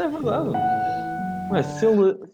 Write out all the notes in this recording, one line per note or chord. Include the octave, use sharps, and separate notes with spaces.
C#3 E3
A2 F#5
E3
F#2
D3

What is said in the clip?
é verdade. É? Se ele